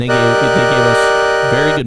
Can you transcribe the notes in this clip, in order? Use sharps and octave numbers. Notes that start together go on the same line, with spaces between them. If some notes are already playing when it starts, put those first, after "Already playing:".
G4 A#4 D5 D#5 F#6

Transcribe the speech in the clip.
they gave they gave us very good